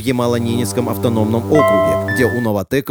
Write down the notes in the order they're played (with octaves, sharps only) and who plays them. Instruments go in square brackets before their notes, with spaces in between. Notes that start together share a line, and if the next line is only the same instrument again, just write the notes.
[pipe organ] G2
[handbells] E5 C6
A6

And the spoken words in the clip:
Ямало-Ненецком автономном округе, где у Новотека